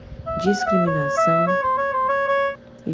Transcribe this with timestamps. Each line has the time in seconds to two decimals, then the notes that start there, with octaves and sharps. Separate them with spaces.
0.27 E5
0.46 F#5
0.60 F#5
0.67 E5
0.87 C#5
1.17 E5
1.48 C#5
1.63 C5
1.78 C#5
1.93 C5
2.09 C#5
2.28 C#5